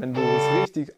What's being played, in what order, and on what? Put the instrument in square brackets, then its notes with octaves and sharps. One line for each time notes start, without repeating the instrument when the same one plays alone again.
[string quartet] C#3 G3 A4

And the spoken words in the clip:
wenn du es richtig